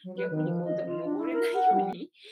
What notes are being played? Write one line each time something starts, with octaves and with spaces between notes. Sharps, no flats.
F#3
B4
D#3
F3
D#5
F4
D4
E4
A#4
F#5
G3